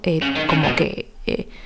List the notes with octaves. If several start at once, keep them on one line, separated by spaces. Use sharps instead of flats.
C#3
D#3
C#3
B2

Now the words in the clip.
eh, como que